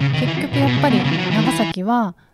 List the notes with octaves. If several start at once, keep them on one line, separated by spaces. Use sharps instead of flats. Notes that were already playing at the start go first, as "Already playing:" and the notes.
C#3
D#3
E3
B2
B2
C#3
B2
C#3
E3
F#3
E3
D#3
E3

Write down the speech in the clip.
結局やっぱり長崎は、